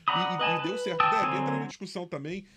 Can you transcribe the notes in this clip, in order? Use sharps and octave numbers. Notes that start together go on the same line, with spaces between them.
D5 F#5 A#5 B5 D#6
B4 D#5 G#5 A5
B4
G5 A5 D#6 E6
D3 F#3 C4 G#5